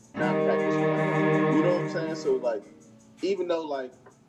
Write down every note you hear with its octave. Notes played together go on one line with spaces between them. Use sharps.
D#3 G3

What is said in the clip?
not practice when I got home. You know what I'm saying? So like, even though like